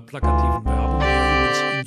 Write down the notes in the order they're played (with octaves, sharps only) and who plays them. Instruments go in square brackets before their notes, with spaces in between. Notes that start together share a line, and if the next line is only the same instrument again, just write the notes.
[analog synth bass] D2 [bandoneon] E3 F4
[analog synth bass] C2 [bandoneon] D3 C4
[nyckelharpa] G4 D5